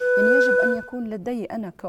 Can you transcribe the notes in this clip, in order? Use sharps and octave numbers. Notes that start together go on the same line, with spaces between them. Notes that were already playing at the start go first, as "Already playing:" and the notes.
Already playing: B4